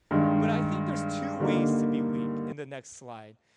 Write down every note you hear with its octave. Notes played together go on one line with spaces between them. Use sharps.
G2 D#3 G#3
D3 G3 A#3 D#4